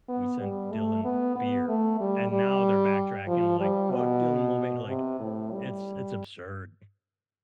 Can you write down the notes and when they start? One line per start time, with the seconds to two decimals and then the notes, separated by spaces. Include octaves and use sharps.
0.09 B3
0.41 G3
0.72 A3
1.05 B3
1.35 B3
1.68 A3
2.00 G3
2.31 G3
3.27 F3
3.60 G3
3.92 B2
4.88 C3
5.20 A2
5.52 G3